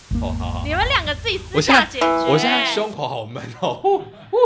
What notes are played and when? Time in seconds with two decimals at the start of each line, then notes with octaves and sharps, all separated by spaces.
0.11 G#1 E2 A#3
2.01 E3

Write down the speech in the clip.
哦，好好，你们两个自己私下解决。我现在胸口好闷哦。